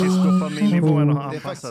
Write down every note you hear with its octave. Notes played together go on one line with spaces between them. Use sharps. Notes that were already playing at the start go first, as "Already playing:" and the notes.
Already playing: F#3
G#3
F3
D#3
D3